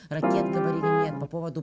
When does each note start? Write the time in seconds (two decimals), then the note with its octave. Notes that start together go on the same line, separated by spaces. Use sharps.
0.22 E3 G3 A#3 C4 F4
0.53 G4
0.82 G#4
1.12 C#3